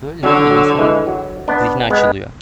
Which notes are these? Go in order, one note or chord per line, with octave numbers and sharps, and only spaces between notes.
D3 F#3
F#3
E3 G#3
F#3
B3 D4
G#3 B3